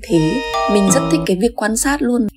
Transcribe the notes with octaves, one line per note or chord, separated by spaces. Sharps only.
A#4 D#5
E5 G5 D6
E3 C#4 D6 E6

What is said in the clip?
thế. Mình rất thích cái việc quan sát luôn.